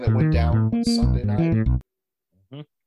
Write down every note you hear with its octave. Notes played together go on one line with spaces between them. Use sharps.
A2
D#3
D#2
A2
A#3
A#3
B1
G#2
E3
A2
B1